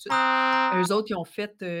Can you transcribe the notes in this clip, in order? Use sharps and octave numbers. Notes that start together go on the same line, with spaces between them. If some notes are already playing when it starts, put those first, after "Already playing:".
C4 A#5 D#6 F#6
A#5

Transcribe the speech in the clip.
suite. Eux autres, ils ont fait,